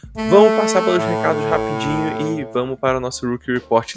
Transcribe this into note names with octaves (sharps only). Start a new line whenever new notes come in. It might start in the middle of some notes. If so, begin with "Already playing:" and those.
A3
A2